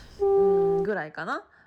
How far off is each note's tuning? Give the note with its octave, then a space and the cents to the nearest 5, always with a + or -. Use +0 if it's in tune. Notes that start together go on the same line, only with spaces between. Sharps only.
G4 +15